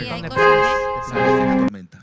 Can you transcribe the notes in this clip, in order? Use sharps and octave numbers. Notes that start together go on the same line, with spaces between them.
G#4 C5
C3 G3 C4 G#4 C5